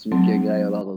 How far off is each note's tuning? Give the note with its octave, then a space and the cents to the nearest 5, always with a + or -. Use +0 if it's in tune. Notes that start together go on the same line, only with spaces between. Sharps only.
F#3 +0 A3 -5 C4 -20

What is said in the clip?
så mycket grejer där